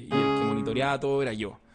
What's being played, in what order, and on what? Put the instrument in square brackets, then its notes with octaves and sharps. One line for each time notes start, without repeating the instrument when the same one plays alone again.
[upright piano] C#3 G#3 C#4 [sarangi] G#4